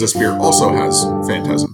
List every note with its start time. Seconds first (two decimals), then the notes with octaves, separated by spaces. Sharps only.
0.15 G2 F4
0.43 G4
0.58 D3 A3 D4
0.73 G4
1.01 G2 A4
1.44 D3 A3 D4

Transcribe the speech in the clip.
this beer also has phantasm